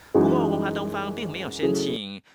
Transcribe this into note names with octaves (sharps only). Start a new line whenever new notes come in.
F#2 E3 G#3 D#4 F#4
C#3 F#3 A3 E4 G#4